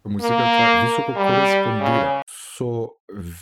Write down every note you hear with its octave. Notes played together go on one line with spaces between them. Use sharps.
A#3
G3
C#3